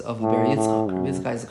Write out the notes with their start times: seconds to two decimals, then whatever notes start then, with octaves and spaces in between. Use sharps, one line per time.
0.21 A2
0.55 A2
0.89 F#2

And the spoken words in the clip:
of the Ber Yitzchak. Rabbi Yitzchak Isaac